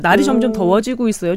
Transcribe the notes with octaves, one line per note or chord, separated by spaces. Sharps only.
G3
A3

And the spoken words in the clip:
날이 점점 더워지고 있어요.